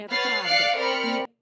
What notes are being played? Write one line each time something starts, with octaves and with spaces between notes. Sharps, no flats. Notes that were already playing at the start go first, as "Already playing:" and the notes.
B4 C#5 F#5 F6 A6 C7
D5 F5 F6 F#6 C7 C#7
C4 A#4 D5 B5 F6 C#7